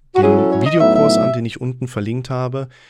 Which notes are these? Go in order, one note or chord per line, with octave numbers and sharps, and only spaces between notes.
F#4
F#3 C#4 E4 G#4
A4
C#5
D#5
A2 F#3 B3 D#4 E5
E5